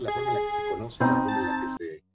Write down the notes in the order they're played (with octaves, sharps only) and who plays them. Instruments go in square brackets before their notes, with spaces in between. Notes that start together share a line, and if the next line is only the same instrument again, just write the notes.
[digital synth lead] G#4
[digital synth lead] B2 [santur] C4 D#4
[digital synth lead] A5